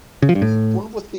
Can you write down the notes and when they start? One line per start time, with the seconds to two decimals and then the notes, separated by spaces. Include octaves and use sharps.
0.22 C#3
0.29 F3
0.35 G2
0.42 A2